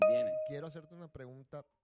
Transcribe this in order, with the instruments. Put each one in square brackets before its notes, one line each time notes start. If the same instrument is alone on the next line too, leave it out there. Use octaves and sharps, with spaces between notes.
[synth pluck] D#5